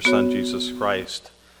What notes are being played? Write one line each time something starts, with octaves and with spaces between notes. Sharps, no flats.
B3 F#4 C#5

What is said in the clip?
Son, Jesus Christ,